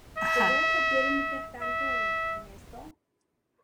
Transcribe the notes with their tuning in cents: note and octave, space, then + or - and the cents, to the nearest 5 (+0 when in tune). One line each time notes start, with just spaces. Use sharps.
E5 -30
E5 -15